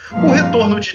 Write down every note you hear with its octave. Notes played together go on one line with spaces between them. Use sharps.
G2 A#2 F3 G#3 F5